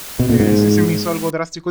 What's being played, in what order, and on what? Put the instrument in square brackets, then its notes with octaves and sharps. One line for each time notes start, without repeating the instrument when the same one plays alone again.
[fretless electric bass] B2
A#2
G#2